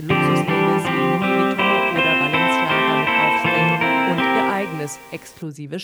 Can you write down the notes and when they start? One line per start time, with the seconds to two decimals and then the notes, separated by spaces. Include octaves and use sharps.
0.10 D3 F3 C4 G4
0.48 E3 G3 D4 G4
0.85 F3 C4 G4
1.22 G3 C4 G4
1.59 A#3 E4 G4 C5
1.96 C4 F4 C5
2.33 C4 E4 A4 C5
2.70 A3 C4 G4 C5
3.07 A#3 E4 A4 C5
3.44 E3 A#3 F4 A4 C5
3.81 C4 E4 A#4
4.18 C4 G4 A#4